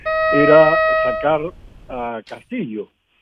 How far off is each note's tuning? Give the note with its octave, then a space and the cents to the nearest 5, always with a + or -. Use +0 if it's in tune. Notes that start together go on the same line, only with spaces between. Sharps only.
D#5 +35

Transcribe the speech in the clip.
era sacar a Castillo